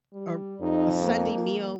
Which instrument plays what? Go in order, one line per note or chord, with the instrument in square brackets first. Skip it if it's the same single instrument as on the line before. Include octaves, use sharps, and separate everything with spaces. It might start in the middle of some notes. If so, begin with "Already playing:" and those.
[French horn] G3
[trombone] F2 [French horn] D#4
[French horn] A#3